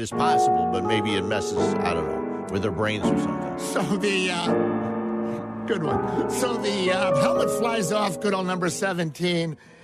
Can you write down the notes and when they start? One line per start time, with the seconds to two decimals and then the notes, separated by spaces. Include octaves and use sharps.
0.11 A#2 F3 G#3 F#4
0.84 G#4
1.08 A4
1.32 G#4
1.57 G#2 D#3 G3 B3 E4 A4
3.01 F2 D3 F#3 A3 C#4
4.46 A1 A2 F3 A#3 D4 A4
5.84 G4
5.90 C#2 B2 G3 B3 G#4
6.15 A4
6.39 B4
6.63 C5
6.87 C#5
7.11 D5
7.35 D#3 G#3 D#5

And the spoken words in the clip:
as possible, but maybe it messes. I don't know with their brains or something. So the uh, good one. So the uh, helmet flies off. Good old number seventeen